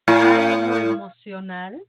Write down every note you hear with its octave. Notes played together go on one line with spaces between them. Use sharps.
A2